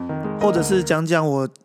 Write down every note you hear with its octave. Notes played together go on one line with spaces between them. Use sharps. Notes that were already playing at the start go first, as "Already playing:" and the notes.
Already playing: F2
D#3
G#3
A#3 D#5
D2
A#3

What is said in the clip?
或者是讲讲我